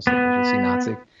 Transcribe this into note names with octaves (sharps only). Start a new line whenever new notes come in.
B3